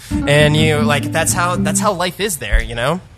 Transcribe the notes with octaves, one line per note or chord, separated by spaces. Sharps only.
D4
A2 C#4
C#4
A2
B3
A3 B3
D4
C#4
B2 B3
G3 C#4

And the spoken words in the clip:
and you like that's how that's how life is there you know